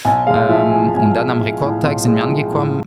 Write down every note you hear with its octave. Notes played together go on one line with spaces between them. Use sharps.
B1 G#5
G#3 F5
F3 E5
A2 G#5
B1 G#5
G#3
F3
A2
B1 C6
G#3
F3
A2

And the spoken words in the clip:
Ähm, und dann am Rekordtag sind wir angekommen.